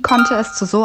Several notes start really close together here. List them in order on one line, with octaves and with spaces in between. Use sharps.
G5 D#6 F6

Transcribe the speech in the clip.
konnte es zu so